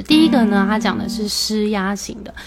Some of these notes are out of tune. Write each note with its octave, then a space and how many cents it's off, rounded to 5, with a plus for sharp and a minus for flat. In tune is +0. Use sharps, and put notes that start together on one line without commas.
G3 +0 A#3 +0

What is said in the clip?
第一个呢，他讲的是施压型的。